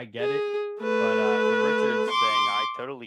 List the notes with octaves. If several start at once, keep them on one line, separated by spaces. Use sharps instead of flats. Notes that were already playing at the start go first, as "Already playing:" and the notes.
G#4
A3 B4
C6 D6